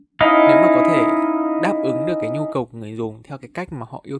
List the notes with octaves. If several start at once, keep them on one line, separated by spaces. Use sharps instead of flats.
C#4 D#4 E4 D#5 F5